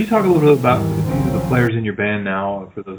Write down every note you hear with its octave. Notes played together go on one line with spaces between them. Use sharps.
C#3 E3 F3 A3
E2 G#2 D#3 E3 G3
A#1 D#2 C#3 F3 F#3 C4